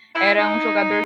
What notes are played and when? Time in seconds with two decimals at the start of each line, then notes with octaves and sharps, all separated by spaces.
0.16 E4
0.39 D#4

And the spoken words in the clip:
era um jogador